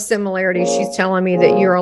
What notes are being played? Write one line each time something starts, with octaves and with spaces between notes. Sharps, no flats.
F3 A#3 C#4 G#4 C#5
C#3 F3 A#3 C#4 G#4